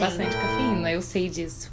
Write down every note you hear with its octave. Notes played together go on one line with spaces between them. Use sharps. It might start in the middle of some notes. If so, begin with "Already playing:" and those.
A2 A3 D4 E4 A#4 B4 G5